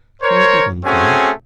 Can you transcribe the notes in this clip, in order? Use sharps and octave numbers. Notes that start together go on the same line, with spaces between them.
A#4 C5 C#5
A3 C4 C#4 F#4 G#4 G#5